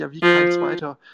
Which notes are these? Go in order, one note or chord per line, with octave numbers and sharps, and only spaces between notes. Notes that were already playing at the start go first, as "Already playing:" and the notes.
F3